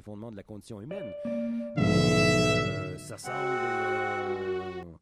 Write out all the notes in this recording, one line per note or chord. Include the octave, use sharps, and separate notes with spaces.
D5
A#3 D5
B1 G#2 D3 F3 E5
G#3 C4 F#4 F#5